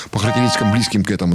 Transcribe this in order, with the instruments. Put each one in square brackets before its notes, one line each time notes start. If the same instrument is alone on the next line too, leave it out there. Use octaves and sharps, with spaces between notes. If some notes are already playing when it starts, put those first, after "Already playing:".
[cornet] D#5 [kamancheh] G5 A#5